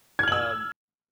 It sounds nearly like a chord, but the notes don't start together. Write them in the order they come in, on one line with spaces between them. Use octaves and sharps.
G#6 F6 F#7 E6